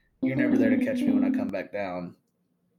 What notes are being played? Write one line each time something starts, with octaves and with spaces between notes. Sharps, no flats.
C4 E4
B3 D4
A3 C4
B3
B3
B3
D4
A3 C4